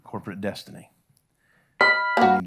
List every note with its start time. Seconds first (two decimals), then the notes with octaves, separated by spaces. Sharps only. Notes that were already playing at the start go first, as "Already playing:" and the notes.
1.81 D#5 B5 F6
2.17 A#3 F#4